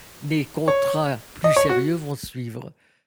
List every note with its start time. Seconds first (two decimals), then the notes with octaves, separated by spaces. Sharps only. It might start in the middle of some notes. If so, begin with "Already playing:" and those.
0.68 C#5
1.44 D#5
1.56 C#5
1.69 F#4